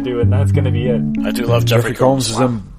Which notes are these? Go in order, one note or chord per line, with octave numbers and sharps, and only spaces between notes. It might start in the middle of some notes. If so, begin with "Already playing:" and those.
Already playing: C#4
G2
D3
A3
C#4
A#2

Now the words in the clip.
do, and that's gonna be it. I do love Jeffrey, Jeffrey, Combs, Combs. is in